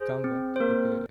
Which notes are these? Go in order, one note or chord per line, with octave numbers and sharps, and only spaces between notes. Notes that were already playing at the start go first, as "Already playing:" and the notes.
Already playing: G#4 C5
C4
C5
A#3 A#4